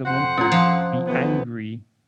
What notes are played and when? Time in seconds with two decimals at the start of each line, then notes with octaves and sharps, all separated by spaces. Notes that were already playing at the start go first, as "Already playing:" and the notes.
0.06 F2 C5 F#5
0.38 C#4 F4
0.52 F3
1.08 D2 E3 B3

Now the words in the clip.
at one point, be angry